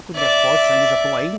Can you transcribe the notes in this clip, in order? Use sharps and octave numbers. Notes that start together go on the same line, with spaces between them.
D5 E5